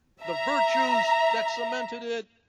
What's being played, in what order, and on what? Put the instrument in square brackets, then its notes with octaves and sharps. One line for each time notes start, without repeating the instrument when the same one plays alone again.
[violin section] E5 A#5